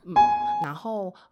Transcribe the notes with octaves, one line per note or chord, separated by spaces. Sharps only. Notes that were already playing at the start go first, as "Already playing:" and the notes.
G#5